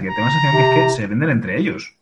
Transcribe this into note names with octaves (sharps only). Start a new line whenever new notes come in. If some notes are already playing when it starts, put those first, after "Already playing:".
A#5
C3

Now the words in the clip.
Que tengo la sensación que es que se venden entre ellos.